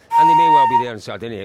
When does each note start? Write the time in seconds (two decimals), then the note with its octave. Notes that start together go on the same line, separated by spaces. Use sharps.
0.12 A#5